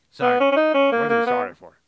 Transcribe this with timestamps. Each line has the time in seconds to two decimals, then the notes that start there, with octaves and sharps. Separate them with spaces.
0.22 B3
0.40 C#4
0.51 C#4
0.56 D#4
0.74 C#4
0.92 A#3
1.09 A#3
1.27 B3